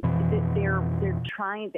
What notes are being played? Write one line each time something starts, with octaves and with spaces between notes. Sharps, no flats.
F2 B2 E3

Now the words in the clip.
they're they're trying.